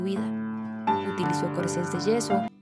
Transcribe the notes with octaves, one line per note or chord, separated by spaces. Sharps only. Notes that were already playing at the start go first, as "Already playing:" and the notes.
Already playing: A2
A2
G2 A5
D3
G2
D3
A2 F5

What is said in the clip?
vida. Utilizó corsés de yeso,